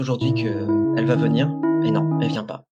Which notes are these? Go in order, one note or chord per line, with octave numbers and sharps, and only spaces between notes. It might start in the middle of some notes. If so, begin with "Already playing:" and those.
A#2 E4
G#2
E4
C#3
D#3 C#4
E4
C#4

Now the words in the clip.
aujourd'hui que elle va venir. Et non, elle vient pas.